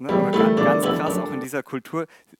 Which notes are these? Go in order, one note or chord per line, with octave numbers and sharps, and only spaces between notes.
E2 G3
C3 E3 A3 B3 E4
E2 D4
C3 E3 B3 E4
F#2